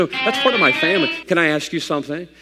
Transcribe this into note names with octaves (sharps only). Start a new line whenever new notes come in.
C4
C#4
D4
D#4
E4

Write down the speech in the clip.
No, that's part of my family. Can I ask you something?